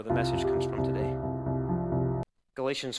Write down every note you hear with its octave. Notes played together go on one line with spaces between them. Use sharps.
C2 F4
C3
G4
C2
C2
C2
C2
C2
F3
C2